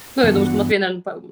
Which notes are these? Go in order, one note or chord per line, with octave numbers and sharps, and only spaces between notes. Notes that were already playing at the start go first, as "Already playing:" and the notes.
G2 E3 B3 D4 A4
F#4
F#4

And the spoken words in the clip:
ну, я думаю, что Матвей, наверное,